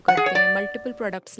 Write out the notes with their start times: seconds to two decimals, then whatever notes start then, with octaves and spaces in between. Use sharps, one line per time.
0.08 F#5
0.17 G#4
0.26 C#5
0.35 D5